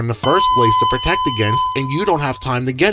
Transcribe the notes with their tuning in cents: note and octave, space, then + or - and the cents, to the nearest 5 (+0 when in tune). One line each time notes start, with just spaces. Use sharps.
B5 +40